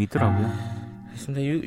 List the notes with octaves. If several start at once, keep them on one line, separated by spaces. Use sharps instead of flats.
G2 A#2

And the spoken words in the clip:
있더라고요. 알겠습니다. 이-